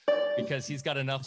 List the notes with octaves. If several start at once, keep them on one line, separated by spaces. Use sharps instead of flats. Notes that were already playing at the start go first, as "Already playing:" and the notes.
D5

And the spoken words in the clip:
because he's got enough.